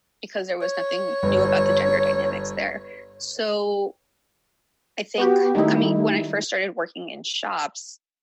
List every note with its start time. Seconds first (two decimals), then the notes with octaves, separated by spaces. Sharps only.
0.61 C#5
1.23 G1
5.18 B3 F#4 G4
5.55 D#3 G3 A3 D#4 E4